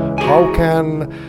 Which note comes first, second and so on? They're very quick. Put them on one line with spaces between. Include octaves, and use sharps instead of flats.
G#5 G#4 F#4 A#5